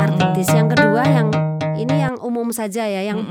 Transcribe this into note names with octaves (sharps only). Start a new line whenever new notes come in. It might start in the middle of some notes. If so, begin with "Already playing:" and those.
Already playing: D#3
F#3
D#3
D4
D#3
D#3
D#3
D#3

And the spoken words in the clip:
arthritis. Yang kedua yang ini yang umum saja ya, yang Mm-mm.